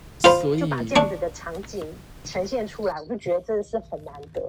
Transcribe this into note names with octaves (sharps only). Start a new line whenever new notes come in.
F4 C5 B5
D4 C#6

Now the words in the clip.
所以就把这样子的场景呈现出来，我就觉得真的是很难得。